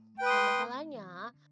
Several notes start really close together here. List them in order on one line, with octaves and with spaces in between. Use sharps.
G5 B4 D#6 C6